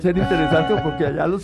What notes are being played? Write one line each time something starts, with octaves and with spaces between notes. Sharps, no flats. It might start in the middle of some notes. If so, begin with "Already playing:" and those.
C#4 F#5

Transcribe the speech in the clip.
ser interesante porque allá los